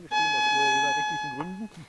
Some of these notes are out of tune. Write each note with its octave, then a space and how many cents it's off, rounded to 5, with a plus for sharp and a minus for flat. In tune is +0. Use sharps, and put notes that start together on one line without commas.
G#5 +35